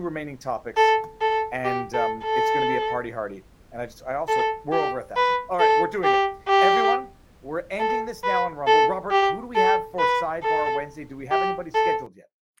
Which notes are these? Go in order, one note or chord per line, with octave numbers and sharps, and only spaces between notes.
A4
A4
G4
A4
A4
A4
G4
B4
A4
G4
G4
A4
B4
A4
G4
A4
B4
A4
G4
A4